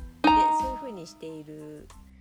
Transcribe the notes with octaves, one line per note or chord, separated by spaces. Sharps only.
D#4 A#5